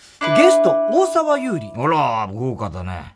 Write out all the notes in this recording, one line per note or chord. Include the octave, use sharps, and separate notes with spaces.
D4 E4 B4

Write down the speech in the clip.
ゲスト、大沢優里。あら、豪華だね。